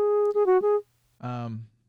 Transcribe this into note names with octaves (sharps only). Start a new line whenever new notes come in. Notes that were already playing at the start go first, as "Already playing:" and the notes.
Already playing: G#4
G#4
F#4
G#4